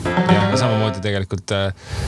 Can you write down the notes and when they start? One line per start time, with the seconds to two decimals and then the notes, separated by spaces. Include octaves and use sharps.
0.05 F2
0.17 F#3
0.29 F#3
0.40 G3
0.52 C3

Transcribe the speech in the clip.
jah, ja samamoodi tegelikult